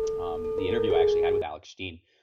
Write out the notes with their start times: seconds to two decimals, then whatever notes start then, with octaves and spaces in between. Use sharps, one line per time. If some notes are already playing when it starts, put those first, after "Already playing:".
Already playing: A4
0.45 A4
0.58 A#4
0.71 A4
0.90 G#4